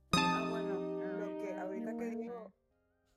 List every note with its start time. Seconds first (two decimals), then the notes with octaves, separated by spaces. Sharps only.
0.13 F3 C4 D#4 G4 A5 D#6
1.73 A#3